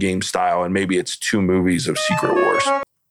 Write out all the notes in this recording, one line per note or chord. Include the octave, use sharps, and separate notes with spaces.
D#5
A5
D5
C#5
C#6
C#4